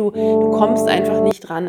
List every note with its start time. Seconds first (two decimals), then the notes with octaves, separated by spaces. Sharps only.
0.14 G2 D3 A3
0.96 A3